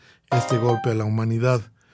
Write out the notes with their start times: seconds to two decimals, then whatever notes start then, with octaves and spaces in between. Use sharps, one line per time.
0.32 G3 C4 D#4 F5
0.50 D#5
0.69 G5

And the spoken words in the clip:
este golpe a la humanidad,